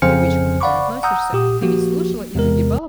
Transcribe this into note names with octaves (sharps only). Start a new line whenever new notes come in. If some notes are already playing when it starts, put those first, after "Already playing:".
F2 C#3 C5 G#5 F6 C#7
D5 F5 F#5 B5 C#6 D6
F#5 A#5 D#6 E6 G6
A#2 G4 D#6
F3 A#3 F#4 G4
E2 C3 G#3 A#4